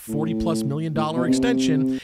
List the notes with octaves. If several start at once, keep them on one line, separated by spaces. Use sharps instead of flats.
A2
A2
B2
C3